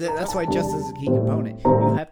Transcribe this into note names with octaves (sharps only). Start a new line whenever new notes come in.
A#5
A5
E2 C3 G3 D4 A5
A2 G3 C4
A2 G3 C4 A#5